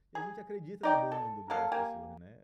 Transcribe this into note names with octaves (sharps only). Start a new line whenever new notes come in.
G#4
D#4 D5 G5
A4
F#3 A#3 A4 F5
A#3 G4 G#5